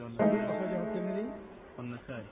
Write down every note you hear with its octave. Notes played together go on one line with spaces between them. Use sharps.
G#3 A3 D#4 E4